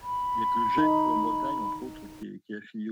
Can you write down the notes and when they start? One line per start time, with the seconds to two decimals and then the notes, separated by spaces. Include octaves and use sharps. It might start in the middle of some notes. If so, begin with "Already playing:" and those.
0.02 B5
0.78 D#4